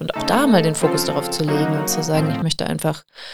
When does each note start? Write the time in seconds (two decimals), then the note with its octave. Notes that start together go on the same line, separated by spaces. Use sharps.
0.14 C#3 A3 D#4 A4
0.81 C#3 F3 C4 F4 A4
1.47 C#3 F#3 A#3 D#4 F#4
2.14 A2 F3 C4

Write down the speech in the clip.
Und auch da mal den Fokus darauf zu legen und zu sagen, ich möchte einfach